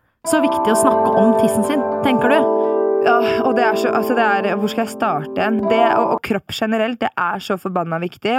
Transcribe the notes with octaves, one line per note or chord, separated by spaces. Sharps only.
E4
D4
G3 C4
A3
D4
G2 C4
A3
G2 A3
C4
G2
D4
G3 E4
G3 G4
A2 E4
G4
G3 E4
C4
C3 D4
C3
G3
G3
A2 D4 E4
C4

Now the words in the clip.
så viktig å snakke om tissen sin, tenker du? Ja, og det er så, altså det er, Hvor skal jeg starte? en? Det, og, og kropp generelt, det er så forbanna viktig.